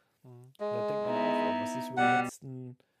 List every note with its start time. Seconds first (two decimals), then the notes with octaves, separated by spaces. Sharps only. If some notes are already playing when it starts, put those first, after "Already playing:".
0.60 G#3
1.05 B3 D#4 E4
1.97 B2 G3 F#5